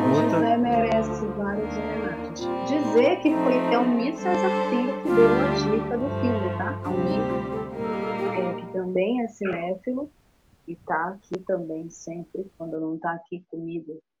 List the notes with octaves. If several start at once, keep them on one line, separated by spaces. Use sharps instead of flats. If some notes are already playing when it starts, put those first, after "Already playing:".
Already playing: A2 A3 C4 D#4
D2 D3 F3
D#2 D#3 A#3 D4
A#2 G3 C4 F4
D#4
F3 A3 C4 D#4
G3 D4 A4 C5
D2 D3 G3 D4 F4 G4
G2 F3 A3
D2 C3 G3 C4 D4 G4
D#4
F4
A4
A#2 G3 A#3 D#4 A#4
A4
G4
A4
G4
A4
G4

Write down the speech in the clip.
Paulo José merece várias homenagens. Dizer que foi Almir César Filho que deu a dica do filme, tá? Almir, é, que também é cinéfilo, e está aqui também sempre, quando não está aqui comigo